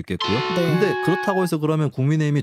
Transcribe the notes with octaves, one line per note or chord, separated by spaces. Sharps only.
F#4 A4 C6
G#5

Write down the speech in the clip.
있겠고요. 네. 근데 그렇다고 해서 그러면 국민의힘이